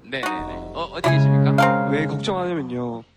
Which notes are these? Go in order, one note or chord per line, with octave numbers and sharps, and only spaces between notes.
D#4 F#4
C#3 G#3 E4 D5 G#5
C4 A#4 F5